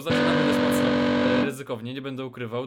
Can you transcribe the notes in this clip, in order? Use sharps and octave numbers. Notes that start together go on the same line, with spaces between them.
B3 D4